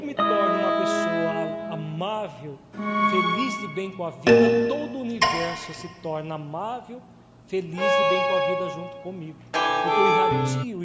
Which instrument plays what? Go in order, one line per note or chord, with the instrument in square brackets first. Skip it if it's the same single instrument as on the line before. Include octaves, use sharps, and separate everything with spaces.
[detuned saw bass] G#3 [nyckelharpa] E4 [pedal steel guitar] D#5 D#6
[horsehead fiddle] G#3 [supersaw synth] C#6
[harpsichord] A#2 A5
F5 F#5 A#5 C6
[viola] C#5 G#5
[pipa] D3 E3 G4 [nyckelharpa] G#5
[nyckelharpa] G#4 D6 [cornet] A4
[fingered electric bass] C3 C4 [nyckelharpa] D4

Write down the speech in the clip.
me torno uma pessoa amável, feliz de bem com a vida, todo o universo se torna amável, feliz de bem com a vida junto comigo. porque eu irradio